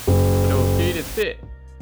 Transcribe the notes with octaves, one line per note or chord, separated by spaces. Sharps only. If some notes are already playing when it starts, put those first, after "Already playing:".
F#1